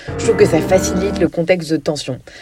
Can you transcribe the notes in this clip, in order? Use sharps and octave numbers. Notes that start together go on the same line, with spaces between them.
F#1
C3
B1
G3
D#2 F#6
G3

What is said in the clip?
Je trouve que ça facilite le contexte de tension.